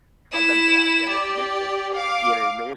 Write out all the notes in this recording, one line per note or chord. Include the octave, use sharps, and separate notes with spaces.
E4 E7
G4 D5
F5 D6